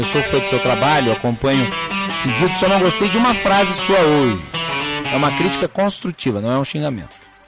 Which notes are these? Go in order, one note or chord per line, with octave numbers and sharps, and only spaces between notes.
G3
A3
G3
G3
E3
G3
E3
A2
F#3
G3
A3
F#3
G3
G3
F#3
E3
C#3
D3
C#3
C#3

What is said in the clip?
Eu sou fã do seu trabalho, acompanho seguido, só não gostei de uma frase sua hoje. É uma crítica construtiva, não é um xingamento.